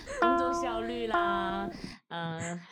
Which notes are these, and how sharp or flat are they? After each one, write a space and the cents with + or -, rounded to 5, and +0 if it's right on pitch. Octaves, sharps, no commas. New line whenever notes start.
F4 -35
F4 -20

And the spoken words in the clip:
工作效率啦，呃